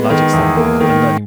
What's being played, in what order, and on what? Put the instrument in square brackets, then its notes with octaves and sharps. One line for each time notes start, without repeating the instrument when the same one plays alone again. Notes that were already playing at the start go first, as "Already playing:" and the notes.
Already playing: [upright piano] G#3 B3
[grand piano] D#3
E2
A#3
D#3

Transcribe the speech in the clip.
large extent like the learning